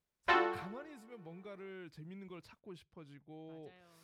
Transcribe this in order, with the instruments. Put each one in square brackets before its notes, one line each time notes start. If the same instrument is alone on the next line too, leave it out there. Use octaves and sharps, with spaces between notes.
[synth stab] G3 F4 F#4 A4